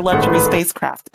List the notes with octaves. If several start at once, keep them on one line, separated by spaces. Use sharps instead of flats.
A1 G#2 D#3 A3 F#5
B4
B4
A3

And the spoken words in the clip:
luxury spacecraft.